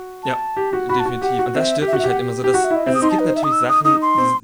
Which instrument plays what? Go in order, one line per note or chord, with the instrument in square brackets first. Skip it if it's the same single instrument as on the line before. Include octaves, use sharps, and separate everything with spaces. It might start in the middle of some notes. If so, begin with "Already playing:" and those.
Already playing: [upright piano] F#4
[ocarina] A5
[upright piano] G4
F#4
[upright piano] F#4 [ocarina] B5
[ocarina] A5
[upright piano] F#4
[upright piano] G4 [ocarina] F#5
[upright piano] F#4
[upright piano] C4 [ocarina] E5
[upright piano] G4
[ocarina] E5
[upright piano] F#4
[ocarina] E5
[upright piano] G4
[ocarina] F#5
[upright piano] G4
[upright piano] F#4 [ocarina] F#5
[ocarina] E5
[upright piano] E4 [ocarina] D#5
[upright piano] C4 [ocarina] E5
[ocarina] D#6
[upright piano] D#4 [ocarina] C6
[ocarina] A5
B4
C5
E5
D#6
E6
D#6
[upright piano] D#4 [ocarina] D#6
[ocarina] C6
[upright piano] C4